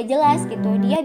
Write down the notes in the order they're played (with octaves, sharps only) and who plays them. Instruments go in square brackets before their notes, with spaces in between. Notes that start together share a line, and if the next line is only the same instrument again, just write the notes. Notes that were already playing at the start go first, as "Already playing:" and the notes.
[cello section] B2 G3